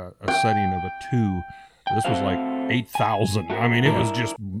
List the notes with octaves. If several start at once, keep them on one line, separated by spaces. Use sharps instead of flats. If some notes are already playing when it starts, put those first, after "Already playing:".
G5
G5
A3 C4 F#4 A4 C5 F5
G#5
A3 F#4 A#4
D4 E4 A#4